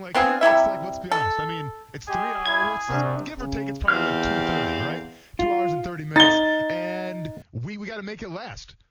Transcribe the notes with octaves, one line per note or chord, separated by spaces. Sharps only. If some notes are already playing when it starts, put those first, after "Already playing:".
B3 C4 F4 G#4
C3 G3 E4 E5
A4
G#3 G4 G#4 G#5
C#2 A#2 E4 G#6
F#2 C3 D4
C#3
E2 C4 G4 F5 F6
F4
D#4 A6 G7